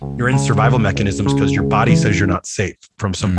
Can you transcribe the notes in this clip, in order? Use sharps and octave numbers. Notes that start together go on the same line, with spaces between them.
C#2
C#3
C#2
C#2
C#3
C#2
E3